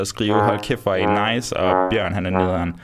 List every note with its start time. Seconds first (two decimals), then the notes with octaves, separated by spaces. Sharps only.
0.28 G#2
0.97 G#2
1.63 F#2
2.31 F#2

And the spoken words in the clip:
og skrive, hold kæft, hvor er I nice, og Bjørn, han er nederen.